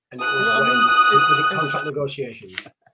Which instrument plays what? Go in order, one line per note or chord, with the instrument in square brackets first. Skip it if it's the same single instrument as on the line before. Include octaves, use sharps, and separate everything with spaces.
[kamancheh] D#6 F#6